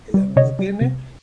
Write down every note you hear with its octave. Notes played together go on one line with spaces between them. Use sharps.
G3
C3 C#5 D#5
G3
C3